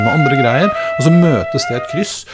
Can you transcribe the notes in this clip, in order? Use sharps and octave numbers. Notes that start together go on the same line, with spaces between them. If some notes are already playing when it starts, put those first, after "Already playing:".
Already playing: F5
E5
D#5
E5
F5
D#5
E5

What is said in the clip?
det noen andre greier, og så møtes det et kryss,